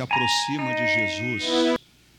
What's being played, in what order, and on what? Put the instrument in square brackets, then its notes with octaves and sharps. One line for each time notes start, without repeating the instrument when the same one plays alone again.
[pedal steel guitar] G#5 A#5
D#4
[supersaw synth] B3 E4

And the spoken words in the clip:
aproxima de Jesus,